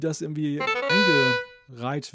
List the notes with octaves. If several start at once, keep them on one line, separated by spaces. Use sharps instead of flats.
C4
A4
B3
C#4
B4